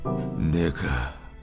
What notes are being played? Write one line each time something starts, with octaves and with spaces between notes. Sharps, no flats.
C3 D#3 F#3 B3 D6